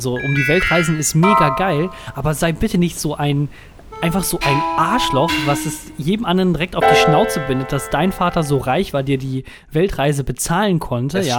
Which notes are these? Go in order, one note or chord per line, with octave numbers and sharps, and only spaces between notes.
G#6 D7
F#6 B6 C#7 E7
E6 F6 A#6 C7 F7 F#7
E5 A#5 C6 D#6 E6 D7
A4
E4 G#5
D#4
A4 C5 E5 F#5 G5